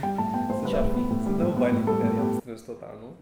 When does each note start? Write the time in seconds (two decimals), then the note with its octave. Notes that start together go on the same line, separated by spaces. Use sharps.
0.03 G3 G5
0.18 A2 A5
0.34 B3 G5
0.49 A2 C5
0.65 G3 B4
0.80 A2
0.95 B3
1.11 A2
1.26 G3
1.42 A2
1.56 B3
1.72 A2
1.87 G3 A4
2.03 A2
2.18 B3 G4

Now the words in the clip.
Să Ce-ar dau, fi? Să dau banii pe care i-am strâns tot anul.